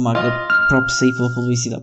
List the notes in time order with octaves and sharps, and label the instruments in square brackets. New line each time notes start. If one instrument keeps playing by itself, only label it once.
[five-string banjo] F4 D#5
[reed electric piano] F6